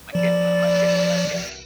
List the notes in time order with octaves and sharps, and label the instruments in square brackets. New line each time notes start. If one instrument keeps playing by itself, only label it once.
[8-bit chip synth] F3 [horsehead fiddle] D5